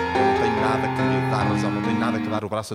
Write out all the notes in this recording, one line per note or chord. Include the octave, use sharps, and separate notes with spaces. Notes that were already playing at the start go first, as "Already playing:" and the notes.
Already playing: F2 A#4
F2 G4
G#4
C3
C3
G#2
A#3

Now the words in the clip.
Eu não tenho nada que lhe dar razão, não tenho nada que dar o braço